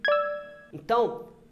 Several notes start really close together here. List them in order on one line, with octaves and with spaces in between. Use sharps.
G#6 D5 E6